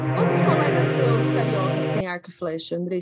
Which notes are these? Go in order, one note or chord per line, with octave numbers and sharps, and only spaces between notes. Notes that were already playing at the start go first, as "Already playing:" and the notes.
Already playing: C3 D#3
C#3 F3
C3 D#3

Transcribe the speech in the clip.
Quantos colegas teus cariocas têm arco e flecha, Andrei?